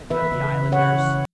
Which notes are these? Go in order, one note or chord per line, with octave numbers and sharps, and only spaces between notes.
E3 B4 E5
C#3
C#3
C#3 C#5 F#5
E3